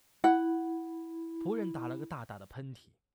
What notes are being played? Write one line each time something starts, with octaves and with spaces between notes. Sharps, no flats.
E4 F#5